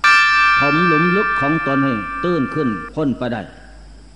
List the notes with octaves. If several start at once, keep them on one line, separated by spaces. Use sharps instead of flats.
D6 F6 G6 A6 D7